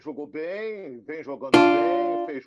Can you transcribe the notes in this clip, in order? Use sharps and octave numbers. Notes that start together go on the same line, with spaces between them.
D4 F4